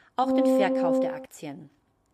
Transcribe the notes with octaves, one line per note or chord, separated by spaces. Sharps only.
C4
C4